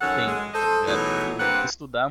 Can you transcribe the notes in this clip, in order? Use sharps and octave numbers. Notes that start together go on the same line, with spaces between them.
F#2 D#3 C#4 A4 F#5
G#3
A4 C5 D#5
B2 E3 F#3 G#3 A3 D#4
G2 A#3 C4 F4 B4 F#5